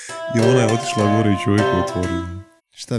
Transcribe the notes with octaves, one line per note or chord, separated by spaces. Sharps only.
E4
C#3 G3
F4
F4
A#2 G#3
C3 G3 F4
E4
E4